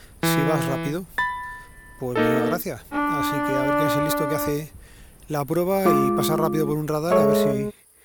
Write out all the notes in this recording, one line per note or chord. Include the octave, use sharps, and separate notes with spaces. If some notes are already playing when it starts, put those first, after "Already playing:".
E3
B5 A6
A#3 D#4 A4
D4 D5
G#3 F4 D6
G#3 A4 C#5 E5